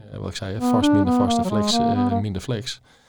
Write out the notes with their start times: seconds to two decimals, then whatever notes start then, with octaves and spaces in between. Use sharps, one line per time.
0.59 B3
0.82 D4
1.05 B3
1.26 A#3
1.44 F#3
1.49 G#3
1.72 A#3
1.95 B3
2.10 A#3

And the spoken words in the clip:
wat ik zei, vast minder vast en flex minder flex,